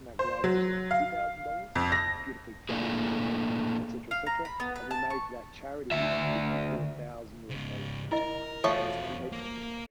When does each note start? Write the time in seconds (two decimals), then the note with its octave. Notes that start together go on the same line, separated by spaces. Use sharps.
0.19 C5
0.44 F#3
0.91 F5
1.75 F2
1.92 A#6
2.69 A#2 A3 A#3 D4 E4 G#4
4.11 F5
4.26 A#5
4.45 B5
4.60 B3
4.76 B4
4.91 A5
5.10 C#6
5.92 D2 E5
7.50 G#2 C#3
8.12 E4 A#4 D#5
8.64 E2 F3 A3 F#4 A4 C#5
9.32 A#3